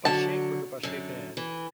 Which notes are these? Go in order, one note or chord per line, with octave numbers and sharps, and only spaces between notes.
D3 F#3 A5
F#2 D3
E3